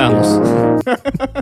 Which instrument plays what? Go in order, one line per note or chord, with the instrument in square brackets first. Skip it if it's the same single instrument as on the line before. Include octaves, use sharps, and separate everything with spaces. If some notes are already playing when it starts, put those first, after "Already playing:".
Already playing: [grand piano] D#4
[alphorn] G#2 [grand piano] G#4
[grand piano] F3
G#3
[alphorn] A#2 [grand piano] C#4
[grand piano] F3
D#4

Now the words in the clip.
анус.